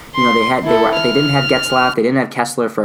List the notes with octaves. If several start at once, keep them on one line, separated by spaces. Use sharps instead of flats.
C6
E4 A4
F6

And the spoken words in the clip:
You know, they had they were they didn't have Getzlaf, they didn't have Kesler for